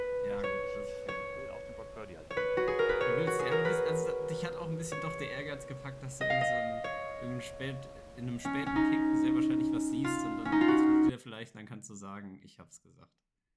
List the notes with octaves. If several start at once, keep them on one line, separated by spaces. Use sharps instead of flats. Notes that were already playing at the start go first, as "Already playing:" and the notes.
Already playing: B4
C#5
C#5
C#5
B4
F#4
G#4
A#4
B4
C#5
F#4
G#4
A#4
B4
C#5
D#5
F5
D#5
C#5
C#4
C#4
D#4
F4
C#4
D#4
F4
F#4